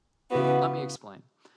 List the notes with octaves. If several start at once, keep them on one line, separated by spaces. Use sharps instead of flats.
C#3 E3 B3 F#4